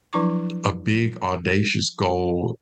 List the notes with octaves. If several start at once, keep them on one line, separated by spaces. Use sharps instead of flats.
F3 F#3 D4 E4 C#6 D6